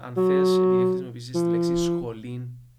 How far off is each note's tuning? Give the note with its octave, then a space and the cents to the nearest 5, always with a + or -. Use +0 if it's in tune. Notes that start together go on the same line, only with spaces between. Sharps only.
F#3 +0
F3 -35